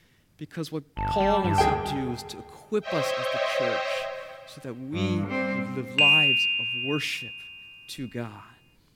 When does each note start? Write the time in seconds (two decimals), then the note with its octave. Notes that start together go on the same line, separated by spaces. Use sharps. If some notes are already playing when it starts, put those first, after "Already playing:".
0.97 G1 A5
1.20 G3
1.44 G2
1.58 D2 G#4 G5
2.80 C5 C#5 D#5 E5 G5
4.93 G2
5.26 G3 C4
5.98 D#7 F7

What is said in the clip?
Because what Paul wants to do is to equip us as the church so that we would live lives of worship to God.